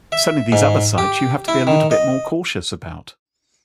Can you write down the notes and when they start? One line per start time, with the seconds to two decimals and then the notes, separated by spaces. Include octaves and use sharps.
0.12 E5
0.52 G#2
0.98 G4
1.48 E4
1.67 D#3
1.91 D#5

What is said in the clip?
certainly, these other sites, you have to be a little bit more cautious about.